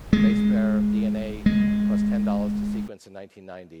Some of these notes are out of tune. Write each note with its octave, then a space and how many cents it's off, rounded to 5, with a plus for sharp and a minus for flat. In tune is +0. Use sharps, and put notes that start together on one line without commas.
G#3 +10
G#3 +0